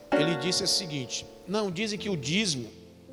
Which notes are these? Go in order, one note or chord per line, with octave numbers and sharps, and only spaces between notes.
A#3 C#4 D4 F#4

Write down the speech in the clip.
ele disse o seguinte: não, dizem que o dízimo,